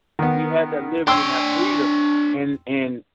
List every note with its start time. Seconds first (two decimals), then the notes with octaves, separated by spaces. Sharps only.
0.19 D#3 B3
1.07 D4 C#5 G5 C6 E6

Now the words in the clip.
We have that liberty and that freedom. And and